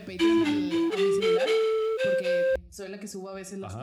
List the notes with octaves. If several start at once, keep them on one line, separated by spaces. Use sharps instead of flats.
E4
D4
E4
A4
G4
A4
C5
A4
C5
C5